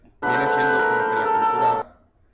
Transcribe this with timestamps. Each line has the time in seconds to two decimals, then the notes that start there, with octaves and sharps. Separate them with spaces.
0.22 D3 F#3 A3 B4
0.34 C5
0.45 B4
0.57 C5
0.68 B4
0.79 A#4
0.91 B4
0.99 C5
1.08 B4
1.16 A#4
1.25 A4
1.34 A#4
1.42 A4
1.50 A#4
1.58 B2 F#3 A3 A4